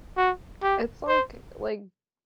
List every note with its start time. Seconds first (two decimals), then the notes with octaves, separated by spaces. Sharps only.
0.17 F#4
0.63 G4
1.08 C5